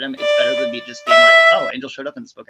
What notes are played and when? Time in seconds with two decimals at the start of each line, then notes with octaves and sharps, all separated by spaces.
0.20 D5
1.08 E5